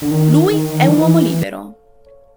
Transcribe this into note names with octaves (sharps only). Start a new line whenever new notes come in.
D3
D#3
D#3
F3
E3